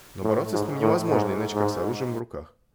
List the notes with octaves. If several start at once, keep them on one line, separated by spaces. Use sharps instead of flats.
A2
G#2
A2
G#2
G#2